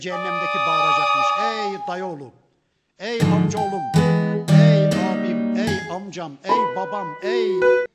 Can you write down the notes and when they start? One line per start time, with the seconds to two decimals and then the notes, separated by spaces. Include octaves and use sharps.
0.12 D5 G#5 D#6
3.20 G#2 D3 F3
3.57 G5
3.94 E3 G#3 B3
4.48 D#3 G3 D5
4.91 F#3 G3 A#3 D#4
5.67 G#4 F5
6.49 B4 B5
7.22 F#4
7.62 B4